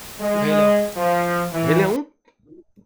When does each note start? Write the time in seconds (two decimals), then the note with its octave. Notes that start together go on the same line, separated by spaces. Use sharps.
0.20 G#3
0.96 F3
1.53 E3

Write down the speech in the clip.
E o Rei Leão? Rei Leão